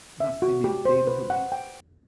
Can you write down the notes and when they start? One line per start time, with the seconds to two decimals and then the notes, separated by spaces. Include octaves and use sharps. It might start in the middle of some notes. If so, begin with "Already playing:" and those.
0.20 E5
0.42 F#4
0.64 G4
0.85 C5
1.07 B4
1.30 F#5
1.52 G5